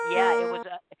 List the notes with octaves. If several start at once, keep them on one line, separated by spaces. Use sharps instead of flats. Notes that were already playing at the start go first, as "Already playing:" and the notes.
Already playing: A#4
A#3